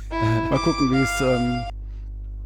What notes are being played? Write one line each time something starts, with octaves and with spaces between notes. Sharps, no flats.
E4
D6
F5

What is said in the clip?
mal gucken, wie es ähm,